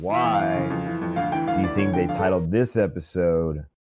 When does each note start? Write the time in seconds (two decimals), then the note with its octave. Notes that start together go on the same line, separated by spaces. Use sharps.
0.09 E3 E5
0.24 E2
0.34 F5
0.40 E3
0.55 C#3
0.70 F2
0.86 E3
1.01 F2
1.16 D2 F5
1.32 E3 G5
1.48 D2 F5
1.63 E3 D5
1.78 D3 C#5
1.93 D3 G5
2.09 F2 F5
2.19 A4
2.24 A#4